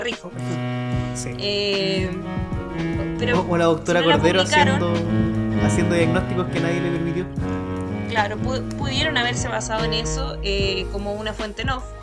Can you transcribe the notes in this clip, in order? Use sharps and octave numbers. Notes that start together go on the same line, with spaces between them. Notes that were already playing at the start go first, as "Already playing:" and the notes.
B2
E3
F#3
E3
G#2
G#2
G#2
A2
G#2
B2
C#3
F#2
G#2
A2
B2
B2
D#3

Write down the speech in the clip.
por ejemplo. Sí. Eh, pero o, o la doctora si no la Cordero haciendo, haciendo diagnósticos que nadie le permitió. Claro, pu- pudieron haberse basado en eso eh, como una fuente no.